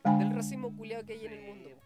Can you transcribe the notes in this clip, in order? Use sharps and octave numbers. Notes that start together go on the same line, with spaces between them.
D3 G#3 D4 G5 G#5 B5